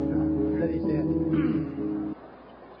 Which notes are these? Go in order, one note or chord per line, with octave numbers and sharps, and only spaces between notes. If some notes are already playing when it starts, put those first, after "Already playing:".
Already playing: D#2 C#3 G#3 C#4 G#4
D#2
C#3 G#3 C#4 G#4
E2
D#3 G3
E2
D#3 G3
C#3
G#3 D#4